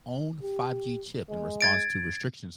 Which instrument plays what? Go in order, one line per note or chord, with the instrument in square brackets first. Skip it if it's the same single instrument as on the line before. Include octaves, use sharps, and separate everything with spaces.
[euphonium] G4
G#3
[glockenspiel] G#6 A6 D7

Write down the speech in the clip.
own 5G chip in response to restrictions